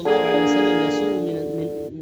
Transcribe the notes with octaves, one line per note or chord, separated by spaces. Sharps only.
D3 A#3 G#4 A4
D4